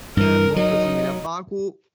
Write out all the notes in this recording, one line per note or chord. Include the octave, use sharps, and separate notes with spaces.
G2 E3 A#4
F#3 D#4